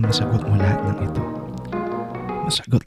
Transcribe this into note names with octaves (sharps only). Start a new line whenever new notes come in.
D#3 B3
D#2
D#2
G#3 C#4
D#3
D#2
A#2 D#4
B1
B1
G#3 F4
A#2 F4
B1 F#4
B2 G#4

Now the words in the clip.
masagot mo lahat ng ito. Masagot